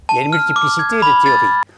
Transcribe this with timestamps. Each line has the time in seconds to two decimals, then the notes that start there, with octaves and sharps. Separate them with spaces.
0.09 A5
0.33 F6
0.56 D6
0.79 G#6
1.02 B5
1.26 A6